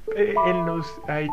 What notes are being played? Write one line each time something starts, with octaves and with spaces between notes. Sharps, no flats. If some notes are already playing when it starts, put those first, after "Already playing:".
A4
E5 B5 D6
A4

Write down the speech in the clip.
eh, en los ahí